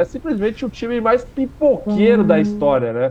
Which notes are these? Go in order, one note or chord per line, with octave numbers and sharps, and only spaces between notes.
G#3